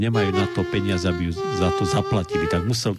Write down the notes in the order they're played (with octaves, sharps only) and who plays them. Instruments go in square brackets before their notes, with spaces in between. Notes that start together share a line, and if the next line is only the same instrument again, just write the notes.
[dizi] G#4
G4
F#4
F4
G4
G#4
A4